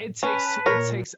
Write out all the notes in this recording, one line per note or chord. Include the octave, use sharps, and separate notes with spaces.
C#4 B4 A5
A#2 A#4 C#5